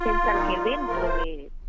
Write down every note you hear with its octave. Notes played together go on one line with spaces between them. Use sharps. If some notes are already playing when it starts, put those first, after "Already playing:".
Already playing: F4
A#2 G3 A#3 D#4
A2 F3 A3 A#4
C5